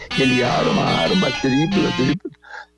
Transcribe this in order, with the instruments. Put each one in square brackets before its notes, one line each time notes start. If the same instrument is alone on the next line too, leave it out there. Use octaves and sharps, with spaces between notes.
[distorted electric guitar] B3
D#2
B3
D4
G#5
F3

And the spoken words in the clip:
Ele arma, arma, dribla, dribla,